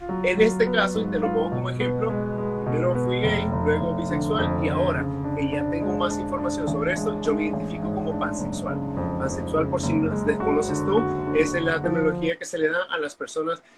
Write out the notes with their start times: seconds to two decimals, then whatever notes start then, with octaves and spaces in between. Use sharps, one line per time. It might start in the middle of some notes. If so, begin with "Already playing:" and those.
Already playing: F4
0.09 F#3
0.37 F#3
0.66 B3
0.94 G#2
1.23 F4
1.52 B2
1.80 B3
2.09 G#3
2.38 G#3
2.66 B2
2.95 B3
3.24 F1
3.52 F1
3.81 F1
4.10 D3
4.38 F2
4.67 D3
4.96 C#3
5.24 D4
5.53 D4
5.82 G#3
6.10 D4
6.39 D4
6.67 A1
6.97 G#3
7.25 G#3
7.53 A1
7.82 G#2
8.11 D4
8.39 F#1
8.68 C#3
8.97 F2
9.26 F2
9.54 C#3
9.83 F#1
10.11 G#3
10.40 F#4
10.69 D3
10.97 F#4
11.26 D3
11.55 D3
11.84 F3